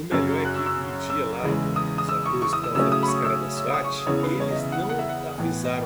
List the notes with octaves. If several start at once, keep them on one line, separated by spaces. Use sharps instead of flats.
F#2 C#3 F#3 C#4 E6
F#6
E6
E6
E6
E2 C#3 E3 G#3
D#6
D#6
E6
C#6
C#6
D#6
E6
C#3 F#3 A3 C#4 E6
D#6
B5
C#6
E6
E6
D#6
C#6
E2 C#3 E3 B3 C#5
B4
C#5
D#5
E5
F#5
F#5
E5
F#5
A2 E3 B3
D#5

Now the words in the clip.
o melhor é que no dia lá do- dos atores que estavam fazendo os caras da SWAT, eles não avisaram